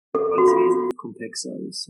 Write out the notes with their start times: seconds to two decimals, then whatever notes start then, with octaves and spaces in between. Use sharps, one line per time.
0.15 A4
0.38 F#4
0.48 F4